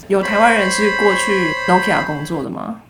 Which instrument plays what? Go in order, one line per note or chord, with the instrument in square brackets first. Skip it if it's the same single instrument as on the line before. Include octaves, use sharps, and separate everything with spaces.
[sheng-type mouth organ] C5 C#5 B5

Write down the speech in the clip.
有台湾人是过去 Nokia 工作的吗？